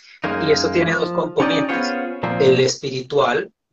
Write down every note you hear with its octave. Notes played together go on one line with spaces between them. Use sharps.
F#2 G#3 A#3 D#4
F3
C#4 D#4 G4 D5 D#5
B3 C#4 F4 G#4 C5 C#5
A#2 F3 A#3 C4